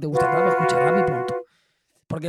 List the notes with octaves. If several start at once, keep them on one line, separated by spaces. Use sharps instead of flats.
F4 F#4 B4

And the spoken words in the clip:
te gusta el rap, escucha rap y punto. Porque